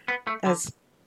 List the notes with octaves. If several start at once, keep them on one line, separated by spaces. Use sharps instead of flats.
B3
A3
D3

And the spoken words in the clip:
אז